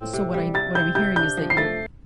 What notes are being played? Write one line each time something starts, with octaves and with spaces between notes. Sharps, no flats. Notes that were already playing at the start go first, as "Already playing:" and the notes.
Already playing: A2 C4 F4
C3
G3
C3 A6
C4 G6
C3 G6
D4 G6
F3
C7
A3 A6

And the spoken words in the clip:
So what I'm what I'm hearing is that you're